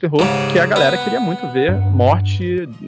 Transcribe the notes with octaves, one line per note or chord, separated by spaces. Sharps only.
G#2 C#3 G4
B3 F#5
G2